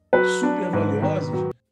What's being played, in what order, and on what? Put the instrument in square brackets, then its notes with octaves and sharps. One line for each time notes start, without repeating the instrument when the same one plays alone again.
[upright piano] F#3 [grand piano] B4
[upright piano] D4
G#2
D#3
F#3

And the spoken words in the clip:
super valiosas